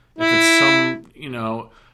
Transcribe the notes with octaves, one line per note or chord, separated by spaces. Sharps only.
E4